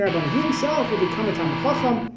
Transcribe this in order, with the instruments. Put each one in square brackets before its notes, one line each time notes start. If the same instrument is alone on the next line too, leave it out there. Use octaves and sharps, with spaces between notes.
[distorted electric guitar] A#2 E3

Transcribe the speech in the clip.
He himself will become a talmid